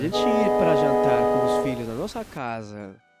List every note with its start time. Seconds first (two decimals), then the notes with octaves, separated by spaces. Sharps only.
0.13 D3 B3 G#4 D#5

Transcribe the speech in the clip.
gente ir pra jantar com os filhos na nossa casa